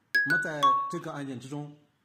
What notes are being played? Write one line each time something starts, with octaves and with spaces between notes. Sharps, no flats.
G#6
F#6
C#6